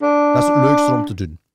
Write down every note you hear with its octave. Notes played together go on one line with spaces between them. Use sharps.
D4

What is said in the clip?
dat is het leukste om te doen.